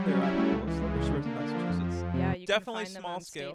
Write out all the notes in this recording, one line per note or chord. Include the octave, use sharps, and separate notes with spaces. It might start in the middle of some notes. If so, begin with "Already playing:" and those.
Already playing: F#3 G3
C#4
E4
A3
C#2
E3
G#3
C#3
D3
A#3
D4
F3
F2
F3
F2
C3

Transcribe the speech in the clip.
they're at most liquor stores in Massachusetts. Yeah, you Definitely can find them small on scale.